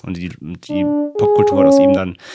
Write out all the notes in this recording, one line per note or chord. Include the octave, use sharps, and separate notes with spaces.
D4
G#4
C#4